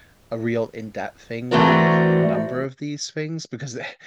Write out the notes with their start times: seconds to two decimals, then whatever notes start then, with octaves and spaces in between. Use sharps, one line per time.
1.51 E3 A3 C4 F#4 A#4 D5